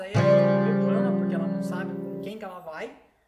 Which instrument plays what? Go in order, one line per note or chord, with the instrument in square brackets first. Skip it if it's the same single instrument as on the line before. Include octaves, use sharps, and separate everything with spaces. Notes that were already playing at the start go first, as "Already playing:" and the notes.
[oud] C#3 F3 G3